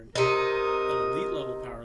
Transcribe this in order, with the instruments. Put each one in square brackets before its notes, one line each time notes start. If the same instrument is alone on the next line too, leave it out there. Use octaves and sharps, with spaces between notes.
[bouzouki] C3 D#4 [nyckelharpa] A#4 D#6